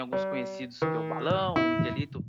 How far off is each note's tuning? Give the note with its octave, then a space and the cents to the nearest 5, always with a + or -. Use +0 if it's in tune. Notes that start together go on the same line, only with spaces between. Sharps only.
G3 -35
D#3 +40
E4 -25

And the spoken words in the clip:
alguns conhecidos que é o Balão, o Miguelito,